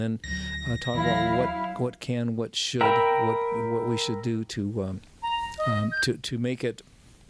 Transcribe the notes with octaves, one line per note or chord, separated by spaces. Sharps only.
D2 F#3 A#6
D#2 E3 F#3 E4 F5
A#4 E5 G5 A#5 B5
A#5
D#5
G6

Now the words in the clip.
then uh, talk about what what can what should what what we should do to um, um, to to make it